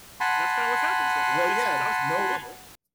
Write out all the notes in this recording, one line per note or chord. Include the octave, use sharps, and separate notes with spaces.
F#5 G#5 A5 B5 C6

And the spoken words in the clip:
that's kind of what's happened so far. Well, yeah, no,